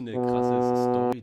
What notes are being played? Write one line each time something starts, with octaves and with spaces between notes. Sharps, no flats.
B2